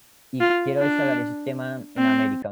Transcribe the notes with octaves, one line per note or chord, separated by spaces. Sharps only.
F4
D4
C4